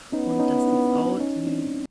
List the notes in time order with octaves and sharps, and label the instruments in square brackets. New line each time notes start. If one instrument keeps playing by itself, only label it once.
[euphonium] B3 [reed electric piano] C#4 D#4
[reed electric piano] C#4 D#4
D4 E4
C#4 D#4
C4 D4